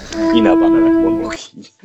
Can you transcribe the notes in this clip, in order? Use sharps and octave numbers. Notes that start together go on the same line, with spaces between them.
E4